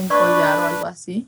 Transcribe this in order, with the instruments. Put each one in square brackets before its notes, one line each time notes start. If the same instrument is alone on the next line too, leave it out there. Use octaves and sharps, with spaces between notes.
[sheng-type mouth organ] D4 B4 [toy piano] D5 C#6